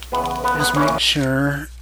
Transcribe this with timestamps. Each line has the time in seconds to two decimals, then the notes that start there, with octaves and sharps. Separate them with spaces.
0.12 C#3 E3 B3 B4
0.44 B3 B4
0.60 B3 B4
0.76 E3 A#3 C#4 C#5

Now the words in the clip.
Just make sure.